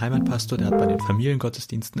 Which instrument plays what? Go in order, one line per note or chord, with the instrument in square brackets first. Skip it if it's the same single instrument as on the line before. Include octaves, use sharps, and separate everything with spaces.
[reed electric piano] C#2 F3 A#3 C4
A2
D#2 F#3 A#3
C2 G#3 G4 A4 A#4 F5
G#2 B5